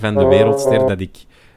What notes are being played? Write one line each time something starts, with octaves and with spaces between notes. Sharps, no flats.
C#3
C3
C#3
C3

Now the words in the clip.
van de wereldster dat ik